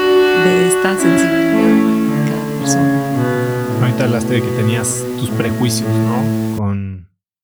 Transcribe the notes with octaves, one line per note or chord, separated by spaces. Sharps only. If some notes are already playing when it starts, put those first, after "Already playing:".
Already playing: D4 F#4
C#4 E4
A3 C#4
D3
C#3
B2
A2
B2
A2
A2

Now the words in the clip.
de esta sensibilidad humana de cada persona. Ahorita hablaste de que tenías tus prejuicios, ¿no? Con